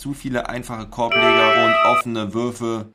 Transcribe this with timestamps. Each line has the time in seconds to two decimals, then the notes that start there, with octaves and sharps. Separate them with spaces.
1.12 G4 A4 E5 E6 D7 F#7
1.60 D#6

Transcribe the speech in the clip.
Zu viele einfache Korbleger und offene Würfe.